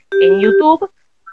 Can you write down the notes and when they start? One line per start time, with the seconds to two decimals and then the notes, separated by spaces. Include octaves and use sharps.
0.12 G4
0.43 G4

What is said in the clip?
en YouTube.